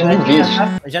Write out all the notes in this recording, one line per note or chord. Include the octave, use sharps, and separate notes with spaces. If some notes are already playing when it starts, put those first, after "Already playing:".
Already playing: C#3
A3
B3
F#3 B3